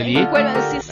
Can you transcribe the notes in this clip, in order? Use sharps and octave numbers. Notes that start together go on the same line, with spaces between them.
D3 D4 F4
A3 F4 A4
D3 G4 A#4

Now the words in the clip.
in lì. quello- sì, sì,